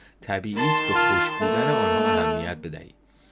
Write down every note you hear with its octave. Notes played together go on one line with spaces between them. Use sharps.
D#3 A5 C6
F4
A3 A#3